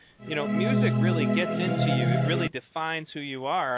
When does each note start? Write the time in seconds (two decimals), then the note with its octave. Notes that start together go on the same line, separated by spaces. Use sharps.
0.17 B2 G#3 E5
0.80 B2
0.85 G#3
1.42 C3 E3 G#3 F5
2.05 C3 G#3 E5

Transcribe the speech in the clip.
you know music really gets into you. It really defines who you are.